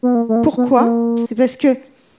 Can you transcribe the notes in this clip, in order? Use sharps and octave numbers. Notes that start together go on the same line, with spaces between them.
B3
A#3
A3
A#3
B3
A#3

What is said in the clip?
Pourquoi? C'est parce que